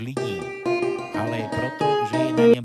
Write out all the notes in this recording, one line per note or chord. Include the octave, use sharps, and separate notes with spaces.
G4
G4
F4
G4
F4
D#4
D#4
C#4
D#4
G#4
D#4
A#3